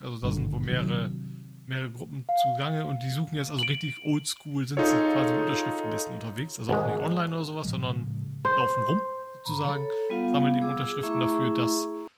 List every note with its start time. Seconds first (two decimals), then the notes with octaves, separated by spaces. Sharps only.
0.23 G#1 G2 D3
0.69 C3 D#3 F#3
2.29 F5
3.59 D7 F#7
4.77 D#4 F4 G#4 A4 C#5
6.69 G#1 G#3
7.65 A2 C#3 F3 G#3
8.45 C5
9.45 A#5 B5
9.65 A4 C#5
10.09 G3 B3 F4 F5 F#5
10.61 G#4 D6 E6
11.03 A3 E4 G#4 E5 A#5 C#6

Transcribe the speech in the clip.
also da sind wohl mehrere, mehrere Gruppen zugange und die suchen jetzt also richtig oldschool, sind sie quasi mit Unterschriftenlisten unterwegs, also auch nicht online oder sowas, sondern laufen rum sozusagen, sammeln eben Unterschriften dafür, dass